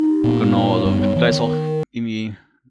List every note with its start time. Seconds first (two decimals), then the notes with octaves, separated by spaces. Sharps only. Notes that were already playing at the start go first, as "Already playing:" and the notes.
Already playing: D#4
0.09 G4
0.23 A#2 B3
0.39 D#4
0.55 C#5
0.70 D#4
0.85 G2 B3
1.01 G2 C#5
1.16 E3 B3
1.31 D#3 A#4
1.46 A#4
1.63 A#4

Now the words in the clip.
Genau, also da ist auch irgendwie